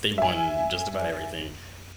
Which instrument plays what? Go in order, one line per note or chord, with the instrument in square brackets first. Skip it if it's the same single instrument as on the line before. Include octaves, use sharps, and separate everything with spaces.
[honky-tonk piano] E5 G#5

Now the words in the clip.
They won just about everything,